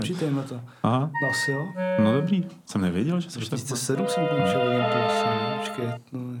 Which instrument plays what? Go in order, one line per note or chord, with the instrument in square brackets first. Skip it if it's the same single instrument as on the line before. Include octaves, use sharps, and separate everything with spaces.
[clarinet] A#5
F#3
[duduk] B4 [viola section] D#5 F5
[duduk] G#3 [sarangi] A4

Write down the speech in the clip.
Počítejme to. Aha. No asi jo. No dobrý, jsem nevěděl, že jsi 2007 jsem končil hmm. Gimpl asi, ne? Počkej, no,